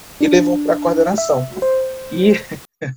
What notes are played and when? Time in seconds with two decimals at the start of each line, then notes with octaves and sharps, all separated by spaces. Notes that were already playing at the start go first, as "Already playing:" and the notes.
0.21 D4
1.18 E5
1.62 C5